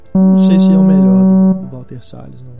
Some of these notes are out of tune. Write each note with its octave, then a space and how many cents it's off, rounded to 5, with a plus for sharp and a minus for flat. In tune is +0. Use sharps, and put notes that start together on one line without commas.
F#3 +40